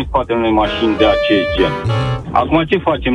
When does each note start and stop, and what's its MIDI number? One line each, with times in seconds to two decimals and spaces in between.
0.63 0.95 45
0.63 0.95 51
0.63 0.95 52
0.63 0.95 56
0.99 1.54 74
1.57 1.82 55
1.57 1.82 59
1.89 2.15 60
1.89 2.15 61
1.89 2.15 68
1.89 2.15 69
1.89 2.15 73
1.89 2.15 74